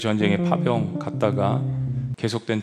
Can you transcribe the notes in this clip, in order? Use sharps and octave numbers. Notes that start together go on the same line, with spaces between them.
F3
F3
D3
D3
D4
C3
C3
C3
C2
A#2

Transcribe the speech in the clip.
전쟁에 파병 갔다가 계속된